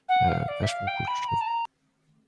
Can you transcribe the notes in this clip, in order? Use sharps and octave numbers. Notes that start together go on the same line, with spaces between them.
F#5
F5
D5
E5
F5
G5
B5
A#5
A5
A#5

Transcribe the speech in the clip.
vachement cool, je trouve.